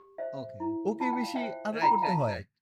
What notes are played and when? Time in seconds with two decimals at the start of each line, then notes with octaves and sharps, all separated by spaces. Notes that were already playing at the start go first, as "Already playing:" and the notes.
Already playing: G4
0.18 C5 E5
0.60 E4
1.00 F4 A5
1.13 G5
1.24 F5
1.35 E5 G5
1.42 C5
1.82 F4 G5 A#5
2.02 F5 A5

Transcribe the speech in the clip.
ওকে। ওকে বেশি আদর করতে হয়।